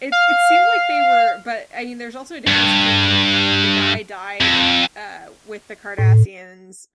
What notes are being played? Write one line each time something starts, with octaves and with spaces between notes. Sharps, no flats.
F5
G2
F2
A2